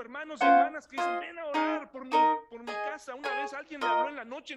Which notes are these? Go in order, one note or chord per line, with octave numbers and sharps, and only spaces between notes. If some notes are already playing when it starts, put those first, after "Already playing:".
C#4 F4 C5 F#5
F4 C5 D#5 G#5
D#4 G#4 D#5
D#4 A#4 D#5
G#4 D#5 G#5
G#4 C#5 G#5
F4 A#4 D#5